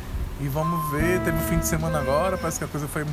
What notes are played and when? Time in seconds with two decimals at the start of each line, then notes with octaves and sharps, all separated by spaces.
0.61 C6
0.99 D2 A#2 E4
1.86 C5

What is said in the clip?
E vamos ver, teve o fim de semana agora, parece que a coisa foi um